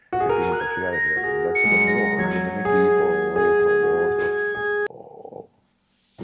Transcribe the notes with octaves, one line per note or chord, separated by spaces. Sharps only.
F#4
G#4
A#4 G#5
F#6
G#6
A#6
F#4
G#4
C#7
G#3
F#3
A#6
F#3 G#6
G#4
G#4
G#4
F#4
G#4
G#4